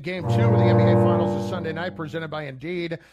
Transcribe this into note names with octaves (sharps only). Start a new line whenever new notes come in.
G2 A#2